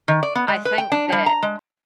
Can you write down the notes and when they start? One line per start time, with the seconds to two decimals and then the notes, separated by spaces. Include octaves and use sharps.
0.08 D#3
0.23 D5
0.35 B3
0.48 G#3
0.65 B4
0.78 G5
0.92 D4
1.12 G3
1.26 A#5
1.43 G#3